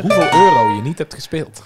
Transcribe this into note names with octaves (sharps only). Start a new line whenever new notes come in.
D5
F#5
A#4